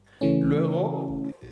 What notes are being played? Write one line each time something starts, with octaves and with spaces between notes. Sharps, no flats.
C#3 E3 A3 C#4